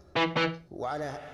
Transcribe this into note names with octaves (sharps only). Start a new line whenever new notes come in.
E3
E3